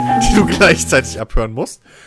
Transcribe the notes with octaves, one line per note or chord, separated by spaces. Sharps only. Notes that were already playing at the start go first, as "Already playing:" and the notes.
Already playing: B2 G#5
G5
A#3
G5
E2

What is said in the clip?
die du gleichzeitig abhören musst.